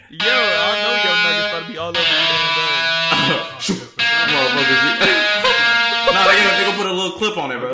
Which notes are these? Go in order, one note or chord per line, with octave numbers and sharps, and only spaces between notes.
G#3
F#3
E3
D#3
E3
A#3
B3
A#3
G#3
A#3